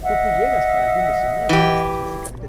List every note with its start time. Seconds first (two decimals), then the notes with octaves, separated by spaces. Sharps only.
0.02 D#5 E5 F#5
1.49 E3 G4